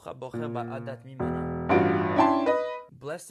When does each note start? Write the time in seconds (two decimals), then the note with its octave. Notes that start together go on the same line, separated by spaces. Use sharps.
0.34 A#2
1.19 E1
1.69 A1 G2 F4 F#4 D7
2.16 C#4 D4 E4 G5 A5 C6
2.46 B4 D#5